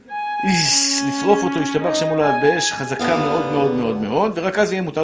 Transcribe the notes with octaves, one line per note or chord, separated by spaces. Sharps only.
G#5
C#4
D#4
G#5
D#2 D3 B3 F5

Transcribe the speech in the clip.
לשרוף אותו, ישתבח שם מולד באש חזקה מאוד מאוד מאוד מאוד, ורק אז יהיה מותר